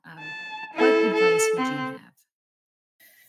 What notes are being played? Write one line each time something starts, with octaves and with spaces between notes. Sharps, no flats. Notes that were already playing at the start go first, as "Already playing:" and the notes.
A5
E4 A4
A4
C4